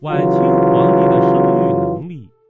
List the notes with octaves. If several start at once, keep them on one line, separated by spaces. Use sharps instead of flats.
C#3 E3 F#3 F4